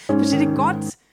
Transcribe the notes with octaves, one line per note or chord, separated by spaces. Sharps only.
G#2 C#4
D#3
G#2